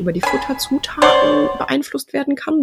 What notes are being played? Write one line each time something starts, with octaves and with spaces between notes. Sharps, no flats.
G#5 B5
B3 C#4 C5 D5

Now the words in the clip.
über die Futterzutaten beeinflusst werden kann.